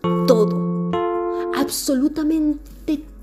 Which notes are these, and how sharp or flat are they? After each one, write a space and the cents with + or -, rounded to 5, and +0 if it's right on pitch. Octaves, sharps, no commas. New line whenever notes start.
F3 -5 A4 +5 C#6 +0
F4 +0 A4 +0